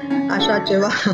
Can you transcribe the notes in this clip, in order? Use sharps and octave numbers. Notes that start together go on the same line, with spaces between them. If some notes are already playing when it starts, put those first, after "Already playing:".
Already playing: D3 C#4 D4
C#4
D3 A3 D4 F#4 A4
E4